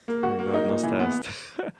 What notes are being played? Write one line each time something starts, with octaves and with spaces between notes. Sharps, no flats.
A#3
F#4
A#3
D#4
A#2
E3
B3